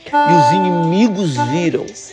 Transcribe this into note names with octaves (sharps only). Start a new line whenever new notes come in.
D4
D4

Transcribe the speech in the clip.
E os inimigos viram